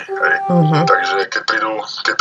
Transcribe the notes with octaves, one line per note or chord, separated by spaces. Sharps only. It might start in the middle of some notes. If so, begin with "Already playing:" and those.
G4